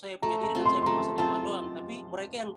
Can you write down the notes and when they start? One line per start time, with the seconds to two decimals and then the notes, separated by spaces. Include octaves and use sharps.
0.22 A3 A#5
0.43 A#5
0.55 C4 F4
0.65 C6
0.82 C6
0.86 A3 A#5
1.18 C4 F4 A5